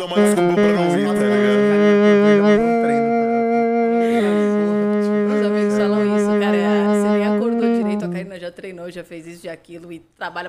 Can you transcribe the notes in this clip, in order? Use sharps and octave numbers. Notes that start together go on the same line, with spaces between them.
G#3
F3
G#3
F3
G#3
A#3
G#3
A#3
A#3
G#3
F3